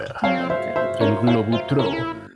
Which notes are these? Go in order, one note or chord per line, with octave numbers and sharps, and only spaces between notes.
C4 C#5 F5
C5 E5
C5 E5
C#4 A#4 C#5
E4 C#5 F5
F4 C5 E5
E4 A#4 C#5
C#4
E4